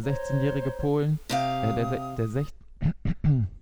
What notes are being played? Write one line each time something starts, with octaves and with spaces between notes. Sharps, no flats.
C5 C#5 A#5
C3 G4 F5 D#6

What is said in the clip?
16-jährige Polen, äh, der, der, der,